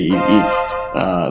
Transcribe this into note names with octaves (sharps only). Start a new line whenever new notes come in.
C5 D#5 F5 A5